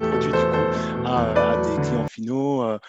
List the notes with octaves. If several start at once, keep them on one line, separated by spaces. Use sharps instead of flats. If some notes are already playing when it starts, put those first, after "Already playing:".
Already playing: E2 A3 G4 A4
B2 A4
E2 A4 C5
E2 A4 C5
A3
B2
E2
A3 B4 D5
F#3
D3